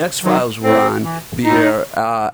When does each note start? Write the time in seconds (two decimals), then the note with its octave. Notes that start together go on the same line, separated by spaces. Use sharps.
0.23 D#3 F#3
0.63 A2 C4
1.04 E3
1.44 A2 D#4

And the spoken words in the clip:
X Files were on the air, uh,